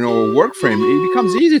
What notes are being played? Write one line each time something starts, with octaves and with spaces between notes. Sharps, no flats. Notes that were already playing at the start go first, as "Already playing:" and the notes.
G4
F#4
E4
F#4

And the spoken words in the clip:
know work frame it becomes easy